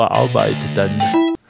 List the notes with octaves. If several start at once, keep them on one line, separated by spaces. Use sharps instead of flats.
B2
D2
E3 A3 G5
E4 E5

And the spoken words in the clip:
erarbeitet, dann